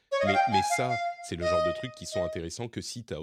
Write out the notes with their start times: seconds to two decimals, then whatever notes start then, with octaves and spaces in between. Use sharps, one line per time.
0.12 C#5
0.20 D#5
0.26 F5
0.34 G5
0.52 G#5
0.70 F5
0.88 F5
1.41 D#5
2.12 D#5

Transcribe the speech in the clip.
Mais, mais ça, c'est le genre de trucs qui sont intéressants que si tu as